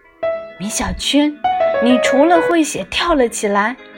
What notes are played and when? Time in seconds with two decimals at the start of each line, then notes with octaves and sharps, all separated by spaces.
0.23 E5
1.44 F#5
1.60 E5
1.74 C#5
1.90 D#5
2.05 C#5
2.35 B4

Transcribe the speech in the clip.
：“米小圈，你除了会写跳了起来，